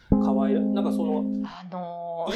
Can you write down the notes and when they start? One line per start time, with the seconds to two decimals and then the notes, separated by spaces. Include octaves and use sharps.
0.12 G#3 C4